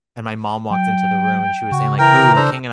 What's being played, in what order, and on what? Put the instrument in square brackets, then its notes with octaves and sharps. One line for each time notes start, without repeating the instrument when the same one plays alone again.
[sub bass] F#3 [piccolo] G5
[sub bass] C#3 [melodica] F#4
[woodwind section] E3 A#5 [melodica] A#4 G5
[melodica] D4 A4 C5